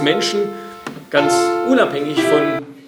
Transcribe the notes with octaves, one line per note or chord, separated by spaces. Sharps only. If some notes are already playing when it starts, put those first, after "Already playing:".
Already playing: F4 A4
F4 A4
E4 G4